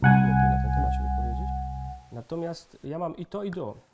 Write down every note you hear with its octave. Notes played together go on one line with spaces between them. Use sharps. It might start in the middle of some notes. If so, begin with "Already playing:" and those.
C2 F#5 G#5